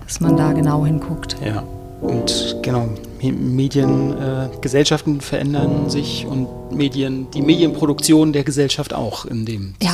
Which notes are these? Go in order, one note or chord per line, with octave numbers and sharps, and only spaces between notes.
C#3 F#3 B3 E4
F#3 A#3 D4 F4 G#4
B2 G#3 B3 E4 G4
E2 B2 F#3 A#3
D3 G3 C4 D#4 F#4